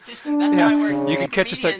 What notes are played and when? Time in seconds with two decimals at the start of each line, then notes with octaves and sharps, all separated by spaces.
0.26 D4
0.89 C#3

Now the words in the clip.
That's Yeah, how it works. It's You can catch us at.